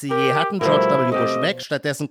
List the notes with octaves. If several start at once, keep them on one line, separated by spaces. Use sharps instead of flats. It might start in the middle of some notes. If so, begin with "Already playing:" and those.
G4 A#4
B2 F3 G3 A3 E4 A#4
A3 C4 G4 D#5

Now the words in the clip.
sie je hatten, George W. Bush, weg. Stattdessen